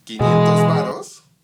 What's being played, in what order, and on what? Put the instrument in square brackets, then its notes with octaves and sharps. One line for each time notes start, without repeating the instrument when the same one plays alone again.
[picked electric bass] B2 E3 [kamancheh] G#3